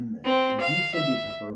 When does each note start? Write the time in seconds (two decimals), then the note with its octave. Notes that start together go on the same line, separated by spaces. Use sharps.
0.25 C4
0.60 F5
0.94 E5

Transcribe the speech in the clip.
en, en dieselbil som står